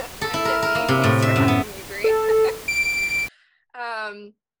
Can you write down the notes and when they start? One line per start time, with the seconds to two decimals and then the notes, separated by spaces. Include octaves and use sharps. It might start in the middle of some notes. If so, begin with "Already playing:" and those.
0.21 A4
0.34 E4
0.45 A#4
0.62 A#4
0.75 A#3
0.88 C3
1.04 A2
1.22 E5
1.36 F#2
1.48 B3
2.04 A4
2.68 D7